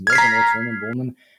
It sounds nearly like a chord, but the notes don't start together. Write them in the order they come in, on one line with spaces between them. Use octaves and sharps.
G#6 F6 C7 B6 A#5